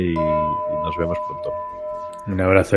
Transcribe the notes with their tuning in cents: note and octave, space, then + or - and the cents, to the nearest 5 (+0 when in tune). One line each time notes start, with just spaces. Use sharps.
D#5 -35 B5 +20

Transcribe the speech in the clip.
y, nos vemos pronto. Un abrazo,